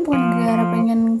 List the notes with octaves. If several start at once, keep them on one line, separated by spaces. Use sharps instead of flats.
F3
F3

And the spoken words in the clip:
bukan gara pengen